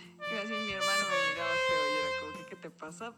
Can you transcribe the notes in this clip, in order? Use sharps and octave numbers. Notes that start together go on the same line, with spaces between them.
D5
D5
D5
C#5
C5